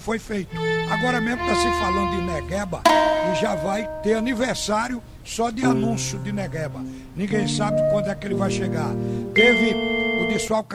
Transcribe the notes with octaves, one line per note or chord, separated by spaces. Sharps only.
E3 A4 A6
D#2 F4
D#4 E4
C3
D3 A#3
D#5
A#2 G3
A3 A#3 C7 G7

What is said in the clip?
foi feito. Agora mesmo está se falando de Negueba, que já vai ter aniversário só de anúncio de Negueba. Ninguém sabe quando é que ele vai chegar. Teve o desfalque